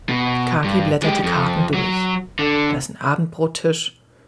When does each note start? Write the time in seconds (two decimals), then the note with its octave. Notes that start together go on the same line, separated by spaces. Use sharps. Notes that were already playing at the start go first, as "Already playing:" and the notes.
0.09 B2
0.64 G2
1.03 G#3 G4
1.23 F2
1.74 F#3
2.39 D3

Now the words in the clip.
Kaki blättert die Karten durch. Da ist ein Abendbrottisch